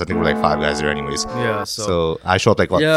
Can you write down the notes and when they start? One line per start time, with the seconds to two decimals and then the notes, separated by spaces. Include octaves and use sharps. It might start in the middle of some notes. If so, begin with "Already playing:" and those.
0.11 A3 F4 G#4 B4 D#5 F#5
0.67 A#3 D4 F#4
1.22 D4 F#4 A4 C5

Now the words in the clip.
I think we're like five guys there, anyways. Yeah, so, So, I show up like what Yeah.